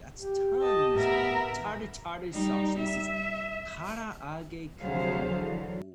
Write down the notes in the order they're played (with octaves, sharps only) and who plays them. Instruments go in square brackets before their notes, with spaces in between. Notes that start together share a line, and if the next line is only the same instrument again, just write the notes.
[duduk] G4
[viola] D#5 [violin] A5
[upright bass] A2 [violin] B3 E5 [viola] A#4 A#5
[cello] G3 D#4
E5
[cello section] D2 F3 F#3 G#4 C5 F5
D3 E3 F#3